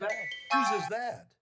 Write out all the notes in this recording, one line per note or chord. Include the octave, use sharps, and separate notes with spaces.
B6 C#7
G7
F5 G#5 C#6 E6 G6 A6
G5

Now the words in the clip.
That? Whose is that?